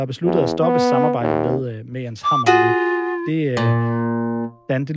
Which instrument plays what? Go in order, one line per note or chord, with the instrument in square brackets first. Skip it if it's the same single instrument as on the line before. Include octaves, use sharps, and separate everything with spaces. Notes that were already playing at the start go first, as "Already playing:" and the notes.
[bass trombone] E2
B3
D#2
[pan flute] D6
[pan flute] F4 [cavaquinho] F#4 G#4
[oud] A#2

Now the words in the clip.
har besluttet at stoppe samarbejdet med, øh, med Jens Hammer nu. Det, øh, Dan, det